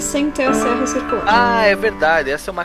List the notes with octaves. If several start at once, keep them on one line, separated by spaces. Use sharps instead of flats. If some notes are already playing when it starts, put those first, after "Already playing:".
Already playing: D2 D3 G3
D2 D3 A3 E6
D6
E6
E6
G2 G3